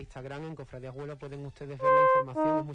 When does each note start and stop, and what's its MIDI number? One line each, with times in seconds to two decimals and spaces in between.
1.82 2.19 72
2.36 2.59 63